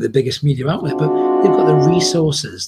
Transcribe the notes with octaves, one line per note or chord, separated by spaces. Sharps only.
G#3 C4 D4 F4 F#4